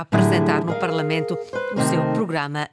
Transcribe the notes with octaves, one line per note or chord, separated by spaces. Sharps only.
A2 D3 F#3 E4 G4 G#4
G#4 A#4 F5
B4 C5
C3 D#3 A3 C4 D#4 A#4